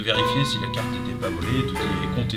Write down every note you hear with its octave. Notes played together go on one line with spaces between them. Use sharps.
D2 A#2 G#3 B4 C6
B3
E4
C#2 F#2 D#3 G#4
D3 F#3 A5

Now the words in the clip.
vérifier si la carte n'était pas volée, tout, et compter